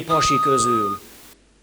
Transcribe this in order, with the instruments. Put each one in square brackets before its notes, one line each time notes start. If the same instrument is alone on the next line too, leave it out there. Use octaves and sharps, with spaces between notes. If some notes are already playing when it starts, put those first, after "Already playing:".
[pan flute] D#6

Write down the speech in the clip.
pasi közül?